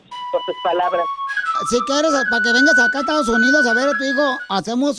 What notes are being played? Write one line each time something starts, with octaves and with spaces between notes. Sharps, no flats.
B5
C#6
G#6
F#6
E6
D6
E6
D6
E6
G#6
F#6
E6
F#6
F#6
E6
G#6
F#6